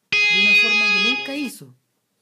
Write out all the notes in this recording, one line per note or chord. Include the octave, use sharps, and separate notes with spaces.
G#4